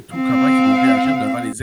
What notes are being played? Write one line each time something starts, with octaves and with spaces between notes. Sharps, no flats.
C4 F5